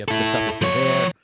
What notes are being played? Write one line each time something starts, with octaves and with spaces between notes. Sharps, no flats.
E4 A4
F3 C#5